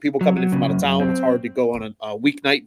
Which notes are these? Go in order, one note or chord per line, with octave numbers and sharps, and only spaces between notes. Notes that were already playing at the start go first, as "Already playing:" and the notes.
F#3
F#3
C#3
F#2
F#2
C4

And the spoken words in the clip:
People coming in from out of town. It's hard to go on a, a weeknight.